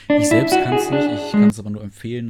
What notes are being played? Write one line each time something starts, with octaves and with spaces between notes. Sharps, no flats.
D4
E4
F#4
G#4
D4
G#3